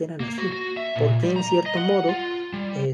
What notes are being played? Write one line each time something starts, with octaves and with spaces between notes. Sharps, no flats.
A#3
F#4
F#4
E5
A#2
G3
A#5
D#5
F#5
F4
G3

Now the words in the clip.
eran así. Por qué en cierto modo eh,